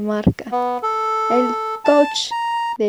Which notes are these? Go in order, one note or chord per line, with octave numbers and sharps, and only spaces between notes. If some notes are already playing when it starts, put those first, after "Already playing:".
B3
A4
A5
A#5